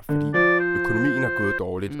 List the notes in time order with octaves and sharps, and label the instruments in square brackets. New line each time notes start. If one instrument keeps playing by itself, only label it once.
[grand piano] D3
[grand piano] F3 [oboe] D5
[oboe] C5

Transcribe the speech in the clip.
fordi økonomien har gået dårligt, mm.